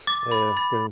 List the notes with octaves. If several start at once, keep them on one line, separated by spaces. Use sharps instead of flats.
D6 A6
B5 A6
B5 A6